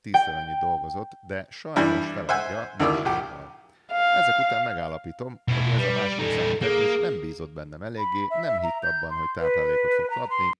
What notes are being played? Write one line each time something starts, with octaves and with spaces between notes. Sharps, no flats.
G5
G2 E3 G3 D4 E4
C5 E5 F#5 G#5 E6
D2 D#3 A#3 E4 D5 E6
A#1 G4
F5
B2 E4
G3 B4
G3 D#4 A4
A#3 G#4
B5
E5
E5
A#5
G6
C6
B4
A#5
C6